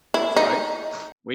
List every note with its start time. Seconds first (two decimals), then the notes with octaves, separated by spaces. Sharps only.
0.14 E4
0.36 D#4